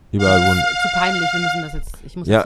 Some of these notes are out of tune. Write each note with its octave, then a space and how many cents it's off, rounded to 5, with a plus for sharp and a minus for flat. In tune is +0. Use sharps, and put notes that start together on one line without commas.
F5 +25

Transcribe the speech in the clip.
Überall wo Das ein, ist zu peinlich, wir müssen das jetzt, ich muss ja, das